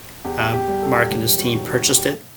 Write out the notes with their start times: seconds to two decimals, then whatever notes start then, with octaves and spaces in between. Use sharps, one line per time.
0.25 E2 G4
0.53 G4
0.68 G3
0.82 A4
1.10 E1 G4
1.39 F#4
1.53 D#3
1.68 F#4
1.96 G4